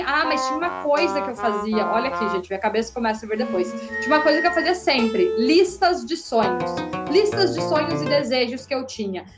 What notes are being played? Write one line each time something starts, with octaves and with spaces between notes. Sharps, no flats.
C4
F#2
G3
G#3
F3
F3
A3 A#3 C#5
A4 A#6
A4
B3
F3
D#4
F#3
F3
A#2
F3
D4
D3
C5